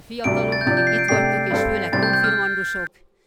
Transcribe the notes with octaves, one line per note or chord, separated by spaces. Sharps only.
D2 C3 G3 D4 D7
A6
G6
C3 F3 D4 A6
G6
C7
D7
C3 A3 D4 G4 C7
G2 G3 C4 A4
C2 C3 G3 C4 G4 A6
G6
G6
F6